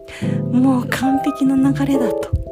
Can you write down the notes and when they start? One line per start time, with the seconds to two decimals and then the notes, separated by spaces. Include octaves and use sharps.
0.22 A2 D3 F3 G3 B3
1.03 D#5 G5
1.27 D#6
1.46 E3
1.63 C2 D3
1.93 E4 G#4 A4 C#5 D5